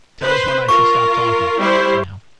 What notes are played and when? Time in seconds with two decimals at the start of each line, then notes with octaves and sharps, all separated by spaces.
0.22 B4 C5
0.69 F4 A#4 C#6
1.59 G3 E4 C5